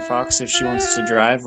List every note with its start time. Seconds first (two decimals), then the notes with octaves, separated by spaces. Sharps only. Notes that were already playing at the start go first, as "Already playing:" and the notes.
Already playing: E4
0.54 F4
0.64 F#4
0.75 G4
0.85 F4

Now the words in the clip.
Fox if she wants to drive